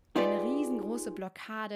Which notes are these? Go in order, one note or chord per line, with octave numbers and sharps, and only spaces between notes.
D#4 F4 G4 G#4 B4 D5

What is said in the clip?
eine riesengroße Blockade,